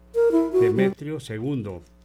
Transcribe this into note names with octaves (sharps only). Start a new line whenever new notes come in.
A#4
E4
F#4
G3